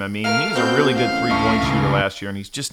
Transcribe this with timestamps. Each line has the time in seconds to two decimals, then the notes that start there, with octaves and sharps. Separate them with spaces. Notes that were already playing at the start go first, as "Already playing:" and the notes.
0.24 A3 A#4 F5 F6
0.56 B2 C4 G6
0.95 A1 F5
1.30 D2 E4 A4 C#6
1.63 C#2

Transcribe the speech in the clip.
I mean, he was a really good three point shooter last year, and he's just